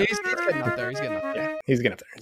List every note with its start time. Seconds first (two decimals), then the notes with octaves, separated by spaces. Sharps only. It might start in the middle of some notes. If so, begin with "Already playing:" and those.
0.09 G#4
0.23 F#4
0.36 F4
0.50 D#4 D#5 F5
0.64 F4
0.78 F#4
0.93 G#4 D#5
1.08 D#4
1.22 C#4
1.37 D#4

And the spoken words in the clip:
He's, he's, getting up there. He's getting up there. Yeah, he's getting up there.